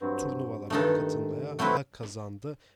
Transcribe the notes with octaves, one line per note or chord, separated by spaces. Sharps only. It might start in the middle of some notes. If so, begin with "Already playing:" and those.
Already playing: G2 F#3 C4
G2 D#3 A3 D#4 A4
F#3 A3 C4 E4 B4